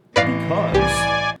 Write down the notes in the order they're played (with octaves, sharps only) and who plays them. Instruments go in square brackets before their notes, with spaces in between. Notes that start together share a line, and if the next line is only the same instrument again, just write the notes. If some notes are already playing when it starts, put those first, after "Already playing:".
[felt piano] A1 A#6 C7 [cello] E3 [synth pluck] B4 D5 F5
[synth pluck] C2 G4 [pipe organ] D5 G#5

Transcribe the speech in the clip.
because